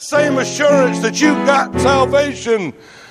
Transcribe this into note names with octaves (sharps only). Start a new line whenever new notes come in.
C3 F3 G#3
F3 A3 C#4
G3 B3 E4 G#4 B4
E2 B2 F#3 A3 C4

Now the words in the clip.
same assurance that you got salvation,